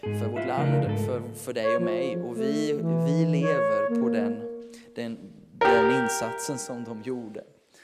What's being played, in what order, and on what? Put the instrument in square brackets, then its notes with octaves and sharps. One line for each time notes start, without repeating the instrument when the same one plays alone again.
[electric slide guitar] G#2 G#4
F4 B4 E5
C#3 F3 A3 D4 A#4
G#2 A4
[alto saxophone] C#5
F3
A3
E3
C#5
A#3
[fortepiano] G4 A#4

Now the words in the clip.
för vårt land, för, för dig och mig. Och vi, vi lever på den, den, den insatsen som de gjorde,